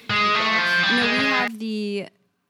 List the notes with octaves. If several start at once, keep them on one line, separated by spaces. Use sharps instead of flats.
G#3
A3
F3
G3
G#3
G#3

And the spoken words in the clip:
It's in the box. No, we have the